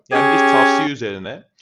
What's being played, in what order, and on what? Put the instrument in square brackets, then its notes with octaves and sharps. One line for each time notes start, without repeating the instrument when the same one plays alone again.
[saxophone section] C#4 G4 G#4